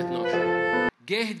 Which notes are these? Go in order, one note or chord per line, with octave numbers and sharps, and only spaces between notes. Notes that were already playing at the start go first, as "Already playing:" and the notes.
Already playing: F3
B4
F3 A4
B3